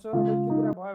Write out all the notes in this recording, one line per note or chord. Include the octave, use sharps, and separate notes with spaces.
C#3 F3 G#3 F4
D#4